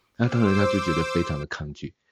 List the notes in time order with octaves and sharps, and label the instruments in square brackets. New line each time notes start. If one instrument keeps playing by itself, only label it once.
[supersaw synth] C5 D6 E6